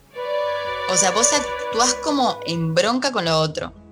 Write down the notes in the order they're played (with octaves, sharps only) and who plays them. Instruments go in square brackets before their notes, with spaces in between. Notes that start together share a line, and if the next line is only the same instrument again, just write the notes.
[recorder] B4 [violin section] C#5 D5